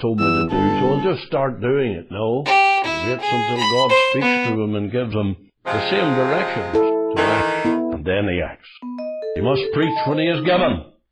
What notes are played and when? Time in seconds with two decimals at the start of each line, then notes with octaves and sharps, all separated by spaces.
0.20 E2 E6
0.51 G1 A4
2.44 G4
2.84 E4
3.20 G#4
3.57 B5
3.89 C5
4.21 B3
5.66 C3 F3 G#3
6.73 E4 A4
7.17 D#3 E3
7.65 B3 E4
8.82 B3
8.98 D#5
9.22 A4
9.36 G4
9.63 A4
9.83 A5
9.96 D#5
10.12 C5
10.34 D#4
10.55 B3